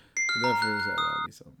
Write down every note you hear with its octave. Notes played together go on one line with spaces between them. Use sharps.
C7
F6
A#5
F#6
F#6
D#6